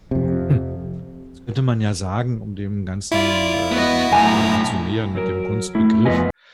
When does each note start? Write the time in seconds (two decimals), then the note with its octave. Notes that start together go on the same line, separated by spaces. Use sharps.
0.11 F2 C3
3.12 E4 F4 D5
3.72 B3 F#4 D#5
4.12 B1 A2 G#5 A#5
5.15 F#3 A#4
5.75 A3 E4
6.05 F2 B3 F4 B4 D#5 G#5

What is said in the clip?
Jetzt könnte man ja sagen, um dem Ganzen ähm, sich irgendwie zu nähern mit dem Kunstbegriff,